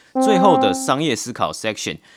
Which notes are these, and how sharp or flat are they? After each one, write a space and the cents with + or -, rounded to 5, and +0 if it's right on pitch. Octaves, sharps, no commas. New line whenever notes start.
C4 +10